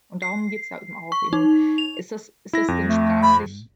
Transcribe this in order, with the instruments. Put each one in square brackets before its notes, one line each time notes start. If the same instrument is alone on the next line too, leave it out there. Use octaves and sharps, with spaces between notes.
[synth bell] C7
C#6
D#4
F7
[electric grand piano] E4 A#6
F2
[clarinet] A3
[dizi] B5